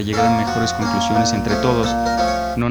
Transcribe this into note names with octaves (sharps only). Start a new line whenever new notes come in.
A#3 C#4 A4
F3 F#4
A#3 C#4
A#2
F3 A3 C#4
A#2 A4
A#4
F3 A3 C#4
C#5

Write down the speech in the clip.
llegar a mejores conclusiones entre todos. No